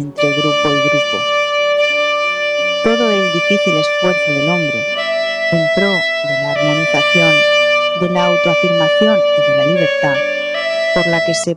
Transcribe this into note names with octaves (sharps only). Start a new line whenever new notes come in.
D5
D5
E5
D5
D5
C#5
D5
E5